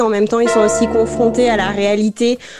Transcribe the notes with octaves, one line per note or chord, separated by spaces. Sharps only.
D2 F4 A#4 E5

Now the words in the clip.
En même temps, ils sont aussi confrontés à la réalité